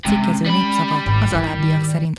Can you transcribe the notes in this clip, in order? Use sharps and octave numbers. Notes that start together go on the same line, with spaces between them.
C3 G#3 C#4
G3 B5
G#1
D#3 E4